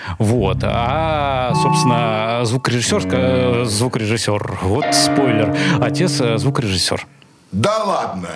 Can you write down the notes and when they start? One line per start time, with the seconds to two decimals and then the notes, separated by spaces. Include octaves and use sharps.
0.38 G1 C2
1.50 D#3 F#3 F#4 A5 C#6
2.85 F#2
4.82 C#3 D4 A#4 D#5 F5